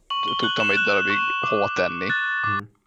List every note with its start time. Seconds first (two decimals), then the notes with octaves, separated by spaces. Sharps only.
0.10 C#6 F#7
0.28 G7
0.43 F#6 F#7
0.60 E7
0.77 F#6
1.10 C#6
1.43 D6
1.77 F#6
2.10 F#6 A6
2.44 D6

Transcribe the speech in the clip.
tudtam egy darabig hova tenni, Mhm.